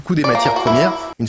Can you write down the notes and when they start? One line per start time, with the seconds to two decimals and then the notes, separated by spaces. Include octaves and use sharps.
0.24 D5
0.35 A#3
0.45 A#4
0.56 F#4
0.67 E4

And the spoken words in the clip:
coût des matières premières. Une